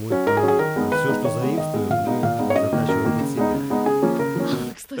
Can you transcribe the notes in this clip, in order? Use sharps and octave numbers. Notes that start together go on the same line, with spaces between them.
F#3 C#4
G#2 A#4
G#4
F#3 C#4
G#4
D#3 A#4
G#3 B3 D#4
D#3 B4
G#3 B3 D#4
D#3 C#5
G#3 B3
D#3 D#5
G#3 B3
A#2 F5
G#3 B3 D#4
A#2 F5
G#3 B3 D#4
C#5
F#2 D#5
D#3 A#3
F#2 A#4
D#3 A#3
C#3
G#3 B3 D#4
C#3
G#3 B3 D#4
C#3 G#4
F3 A#3 C#4
C#3 A#4
F3 A#3 C#4
B2